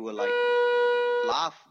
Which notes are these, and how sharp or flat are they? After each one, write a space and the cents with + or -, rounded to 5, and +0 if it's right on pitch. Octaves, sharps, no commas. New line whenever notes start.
B4 -35